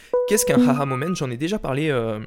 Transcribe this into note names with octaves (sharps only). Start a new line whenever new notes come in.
B4
B3
D#6